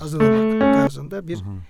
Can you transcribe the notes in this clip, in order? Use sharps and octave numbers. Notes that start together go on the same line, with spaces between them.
A3
C#4